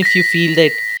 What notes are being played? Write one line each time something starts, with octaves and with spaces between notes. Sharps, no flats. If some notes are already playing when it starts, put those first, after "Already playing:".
A#6 B6